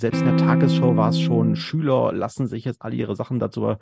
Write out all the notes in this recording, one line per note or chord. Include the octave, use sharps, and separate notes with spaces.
E3 C4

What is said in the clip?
Selbst in der Tagesschau war es schon, Schüler lassen sich jetzt alle ihre Sachen dazu